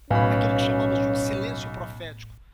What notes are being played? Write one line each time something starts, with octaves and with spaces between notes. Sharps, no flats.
B1 A2 C#4 F#4 B4 F5 G#5 B5